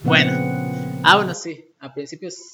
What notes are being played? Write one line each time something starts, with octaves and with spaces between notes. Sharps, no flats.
A#2 C#3 F3 B3 C4 F#5